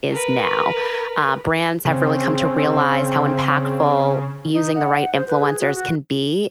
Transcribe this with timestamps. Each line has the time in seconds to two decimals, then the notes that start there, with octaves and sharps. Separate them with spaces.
0.10 A#4 B4
1.85 C#3 C4
4.53 D#4
4.75 F#5
5.13 C5
5.27 B4
5.40 G#4
5.60 F#4
5.75 F#4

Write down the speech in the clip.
is now. Uh, brands have really come to realize how impactful using the right influencers can be